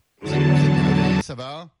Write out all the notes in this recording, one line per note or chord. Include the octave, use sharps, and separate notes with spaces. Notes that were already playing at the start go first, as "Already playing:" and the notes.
E2 D3 F#3 A5
E2 D3 F#3 A5